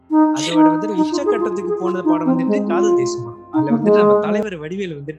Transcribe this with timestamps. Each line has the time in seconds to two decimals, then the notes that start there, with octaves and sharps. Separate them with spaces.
0.10 D#4
0.53 D#4
0.96 D#4
1.11 F4
1.25 G#4
1.40 F4
1.68 G#4
1.82 F4
2.04 D#4
2.25 C4
2.47 G#3
2.68 F4
3.53 D#4
3.69 A#3
3.83 G#3